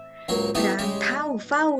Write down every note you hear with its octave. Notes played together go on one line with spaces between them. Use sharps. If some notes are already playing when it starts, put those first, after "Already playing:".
C#2 F#3 A#3 A#4
A3 B3 D#4 E4 G4
C#3 G#3 G4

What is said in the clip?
พรามเท่าเฝ้า